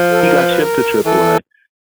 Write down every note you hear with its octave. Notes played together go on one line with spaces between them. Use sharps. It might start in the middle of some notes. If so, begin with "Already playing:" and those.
Already playing: F3
A4
A#4
B4
B4
A#4
E3 A4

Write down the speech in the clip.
He got shipped to AAA,